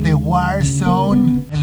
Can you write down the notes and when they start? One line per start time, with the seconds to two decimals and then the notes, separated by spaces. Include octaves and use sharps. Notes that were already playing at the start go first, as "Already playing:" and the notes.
Already playing: D#2 D3 G#3
0.60 D2 C#3
0.86 A#3
1.12 B3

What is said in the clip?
de Warzone en